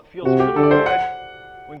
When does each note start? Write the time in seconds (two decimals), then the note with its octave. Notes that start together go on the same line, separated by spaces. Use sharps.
0.25 C3 F#4
0.40 G4
0.56 D3 A4
0.63 D5
0.71 C5
0.86 F#5